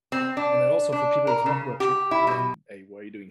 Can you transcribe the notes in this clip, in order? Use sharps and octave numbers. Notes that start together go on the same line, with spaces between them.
C4
D4
D4
A#4
C#3
G4
E4
B2